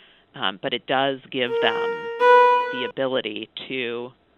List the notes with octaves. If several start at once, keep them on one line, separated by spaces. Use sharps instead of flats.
A#4
B4